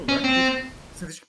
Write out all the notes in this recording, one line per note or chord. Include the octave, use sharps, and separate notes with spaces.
C#4
C4